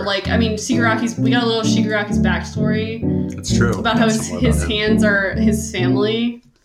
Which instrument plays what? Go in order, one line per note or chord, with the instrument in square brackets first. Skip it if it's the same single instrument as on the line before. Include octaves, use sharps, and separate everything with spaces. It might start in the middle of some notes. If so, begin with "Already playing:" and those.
[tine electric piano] F2 C#3 F#3
A2 E3 G#3 C#4 E4
B2 G3 C4
A#2 F#3 A3 D4
D#2 D3 F#3 A3
G2 D3 F#3 A#3 C#4
F#2 D3 F#3 B3 D4
B1 A2 F#3 A#3
C#3 E3 A3
D2 D3 F3
A#1 A2 F#3 A3 D4
D#2 C#3 F#3 A3
B2 G#3 C4 F4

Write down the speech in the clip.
Um, like I mean, Shigaraki's we got a little Shigaraki's backstory That's true. about how That's his, his about him. hands are his family.